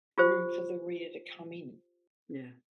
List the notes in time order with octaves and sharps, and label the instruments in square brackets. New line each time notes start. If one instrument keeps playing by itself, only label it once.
[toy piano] F4 G4 C5